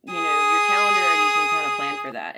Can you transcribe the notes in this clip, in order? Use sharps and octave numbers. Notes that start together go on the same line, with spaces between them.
G#4 D#6